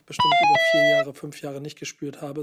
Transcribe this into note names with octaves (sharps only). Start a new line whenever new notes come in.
B5
F5
G#5
E5